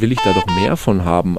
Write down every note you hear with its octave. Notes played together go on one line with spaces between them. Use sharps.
A4
A#4